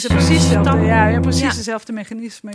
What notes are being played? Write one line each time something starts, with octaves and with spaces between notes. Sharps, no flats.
F2 E3